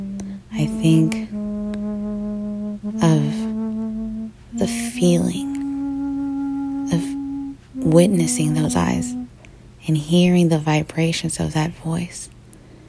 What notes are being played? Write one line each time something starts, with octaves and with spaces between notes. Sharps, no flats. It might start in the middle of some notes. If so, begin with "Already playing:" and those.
Already playing: G3
A3
G#3
G#3
A3
A#3
B3
C#4
C4
B3